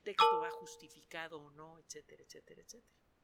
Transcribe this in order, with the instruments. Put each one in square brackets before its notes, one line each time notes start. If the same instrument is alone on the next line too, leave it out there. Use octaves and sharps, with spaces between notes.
[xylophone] A#4 A5 D6 E6